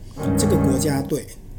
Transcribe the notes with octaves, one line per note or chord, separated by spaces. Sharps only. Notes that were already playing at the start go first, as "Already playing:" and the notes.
C#2 G2 D#3 C#4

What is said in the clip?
这个国家队，